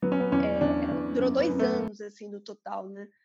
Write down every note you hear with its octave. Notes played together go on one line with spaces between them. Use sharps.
F#3 B3
C#4
B3
E2 C#4
E2 D4
E2
F#2
B3
F#2
A3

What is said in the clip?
é, durou dois anos, assim, no total, né?